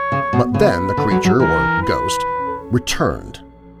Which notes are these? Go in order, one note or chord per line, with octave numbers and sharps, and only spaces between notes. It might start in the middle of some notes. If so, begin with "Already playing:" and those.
Already playing: C#5
C#3
B2
C#3 B4
D3
F#3
F#3
E3 A#4
B4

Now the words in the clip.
but then the creature, or ghost, returned.